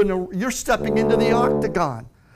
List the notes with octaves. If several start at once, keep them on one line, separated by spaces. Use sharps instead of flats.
D2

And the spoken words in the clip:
an, you're stepping into the octagon.